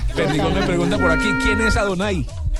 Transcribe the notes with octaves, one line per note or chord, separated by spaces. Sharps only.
C#3
C4 A#4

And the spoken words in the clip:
Perdigón me pregunta por aquí, ¿quién es Adonai?